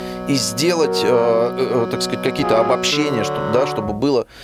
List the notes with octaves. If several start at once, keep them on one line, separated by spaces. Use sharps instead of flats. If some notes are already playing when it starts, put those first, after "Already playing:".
Already playing: B2 F#3
B2 F#3 F#4 A#4
B2 F#3
F4 G#4
D3
F#3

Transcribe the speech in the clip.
и сделать, э, э, так сказать, какие-то обобщения, чтобы, да, чтобы было,